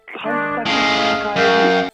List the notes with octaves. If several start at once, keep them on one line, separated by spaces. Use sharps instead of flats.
D#3 G#3 D4
A2 G#3 C#4 G#4 F5
F#2 A#4 F5 G5